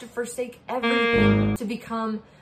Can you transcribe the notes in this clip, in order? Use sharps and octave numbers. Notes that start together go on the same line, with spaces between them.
A#3
G#1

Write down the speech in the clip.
to forsake everything to become